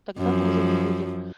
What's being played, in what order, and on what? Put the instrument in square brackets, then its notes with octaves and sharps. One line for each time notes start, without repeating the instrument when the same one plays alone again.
[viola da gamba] F#2 F3